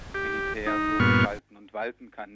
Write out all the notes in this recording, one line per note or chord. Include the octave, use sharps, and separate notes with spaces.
G4
D#4
G2 A#2 B3 C#6 F6